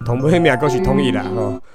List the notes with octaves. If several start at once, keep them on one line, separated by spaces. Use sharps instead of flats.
A#2
C5
F5
A5
F#4
G3
C6
C4
F#4
E5